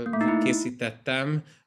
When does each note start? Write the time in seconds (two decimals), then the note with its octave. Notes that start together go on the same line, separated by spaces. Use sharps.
0.06 A#3
0.13 A3
0.21 D#4
0.28 E4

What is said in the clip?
készítettem.